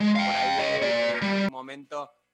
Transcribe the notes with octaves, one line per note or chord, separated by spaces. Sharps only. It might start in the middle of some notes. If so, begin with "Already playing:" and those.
G#3
F5 G5
C#5 D#5
A#3 D5
G3